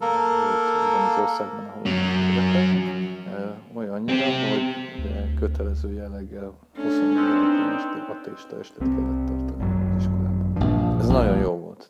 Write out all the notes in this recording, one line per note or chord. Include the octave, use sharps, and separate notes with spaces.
A#3 A4 A#4
F#3 C#4
C4 G4
D2
A3 C#4 D4
B3 C4 D#4
C2 C4
G#1 F#2 F#3
A#1 G2 F3
A#1